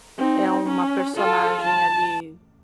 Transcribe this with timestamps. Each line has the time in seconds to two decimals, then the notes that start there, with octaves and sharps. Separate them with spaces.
0.18 C4 D#4
0.66 C#4
1.16 F4 A4
1.63 A5